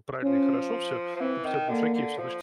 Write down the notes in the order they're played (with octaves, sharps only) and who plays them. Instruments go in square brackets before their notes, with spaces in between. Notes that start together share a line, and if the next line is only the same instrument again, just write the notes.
[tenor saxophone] F3 [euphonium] C#4
[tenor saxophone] F3
[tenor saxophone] E3 [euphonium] C4
[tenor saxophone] D#3
[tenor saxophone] D3 [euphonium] A#3
[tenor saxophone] D3
F3